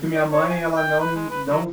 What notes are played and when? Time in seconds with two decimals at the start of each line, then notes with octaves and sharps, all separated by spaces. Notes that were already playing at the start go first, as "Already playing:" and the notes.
0.14 D5
0.31 C#5
0.50 G#5
0.76 G5
1.00 B4
1.15 G#3
1.30 B4
1.49 F#3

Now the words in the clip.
que minha mãe, ela não, não